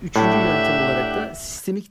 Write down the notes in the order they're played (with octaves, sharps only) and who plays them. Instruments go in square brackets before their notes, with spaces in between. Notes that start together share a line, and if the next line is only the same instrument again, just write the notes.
[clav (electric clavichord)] A2 [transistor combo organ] D4 G4 F#5 [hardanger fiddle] E5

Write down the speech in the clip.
üçüncü yöntem olarak da sistemik